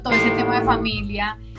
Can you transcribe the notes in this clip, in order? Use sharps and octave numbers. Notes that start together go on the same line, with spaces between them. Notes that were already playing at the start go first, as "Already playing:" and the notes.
D#2 A2 C6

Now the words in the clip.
Todo ese tema de familia